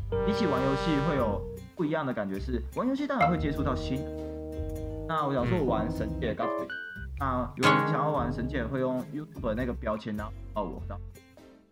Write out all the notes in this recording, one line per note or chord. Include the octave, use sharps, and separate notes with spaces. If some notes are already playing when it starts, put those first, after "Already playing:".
B1 F#2 G3 A#4
D#2 D#3 F5 E6
F2 D#3 E3 C4 D#4
E4 G#4 C#5 D5 C6 D6
F#6 G6
D#3 G#3 C#4 D4 C#5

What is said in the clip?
比起玩游戏会有不一样的感觉，是玩游戏当然会接触到新的。那我想说，我玩神界 那有人想要玩神界，会用 YouTube 的那个标签呢，哦，我知道，